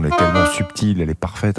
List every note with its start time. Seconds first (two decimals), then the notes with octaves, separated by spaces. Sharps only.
0.11 F4
0.18 D#4
0.35 D4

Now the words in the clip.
Elle est tellement subtile, elle est parfaite.